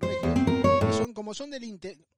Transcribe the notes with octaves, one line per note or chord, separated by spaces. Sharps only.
C5
E2
C4
A#4
C#5
A2